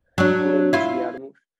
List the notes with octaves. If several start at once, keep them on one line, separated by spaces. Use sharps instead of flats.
F#3 D4
E4 F4